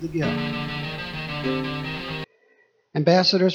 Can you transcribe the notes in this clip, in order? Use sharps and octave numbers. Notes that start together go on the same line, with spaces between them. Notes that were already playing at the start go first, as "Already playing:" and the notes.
D3 F3 A#3 D#4 G#4 D5
D3
D3
D3
D#3
F3
D#3
D3
D3 C4 G4 C5
D3
D#3
F3
D#3